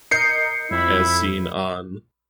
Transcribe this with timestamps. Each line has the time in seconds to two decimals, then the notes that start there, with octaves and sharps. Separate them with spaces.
0.11 A#4 D#5 G6 C7 C#7
0.71 F2 E4 B5